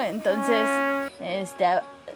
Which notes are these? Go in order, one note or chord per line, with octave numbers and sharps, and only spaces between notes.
C#4